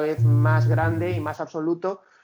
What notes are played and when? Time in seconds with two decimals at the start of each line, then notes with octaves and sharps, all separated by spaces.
0.18 A#2
0.82 G#2